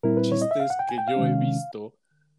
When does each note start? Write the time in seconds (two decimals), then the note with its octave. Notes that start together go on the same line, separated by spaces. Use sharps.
0.03 A#2 G3 C4 E4 A#4
0.17 B4
0.32 C#5
0.42 D#5
0.51 E5
0.60 F5
0.70 F#5
0.79 G5
0.89 G#5
0.98 G5
1.08 F5
1.16 C3 D#3 G#3 C#4